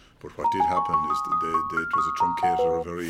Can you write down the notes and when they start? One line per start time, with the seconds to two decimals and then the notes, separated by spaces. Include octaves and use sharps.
0.44 A#5
0.60 G#5
0.77 C#6
0.94 C#6
1.10 D#6
1.32 D#6
1.54 C#6
1.77 F6
1.93 C#6
1.98 D#6
2.20 A#5
2.43 F#5
2.59 B4